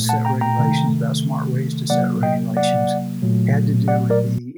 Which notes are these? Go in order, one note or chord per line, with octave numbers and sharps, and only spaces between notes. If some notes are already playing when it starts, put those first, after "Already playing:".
Already playing: A#2 A3
F#5 A5
G5 A#5
G5 A#5
C3 D#3 A3
C3 F#3 A#3 D5 F#5
D#5 G5
D5 F#5
A#2 F#3 A3
D5 F#5
A#4 D5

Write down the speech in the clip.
set regulations, about smart ways to set regulations, had to do with the